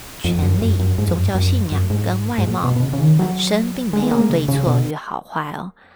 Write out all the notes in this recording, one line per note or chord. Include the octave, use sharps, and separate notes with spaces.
F2
F#2
F#2
F#2
G#2
F2
F#2
G#2
F#2
F#2
G#2
G#2
A#2
B2
B2
C#3
C#3
D#3
F#3
G#3
B3
A#3
G#3
C#3
C#3
B2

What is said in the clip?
权力、宗教信仰跟外貌本身并没有对错与好坏哦，